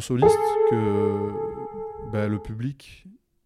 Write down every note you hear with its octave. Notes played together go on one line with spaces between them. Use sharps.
G#4 A4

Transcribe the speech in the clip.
soliste que ben, le public